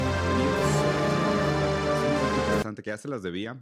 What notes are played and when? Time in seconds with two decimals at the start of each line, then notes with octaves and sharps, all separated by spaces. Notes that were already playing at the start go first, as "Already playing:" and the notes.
Already playing: F2 C3 G3 C5
0.61 D#2 D3 F3 G#3 D5
1.38 D#2 D3 G3
2.15 D#2 D3 G#3 C5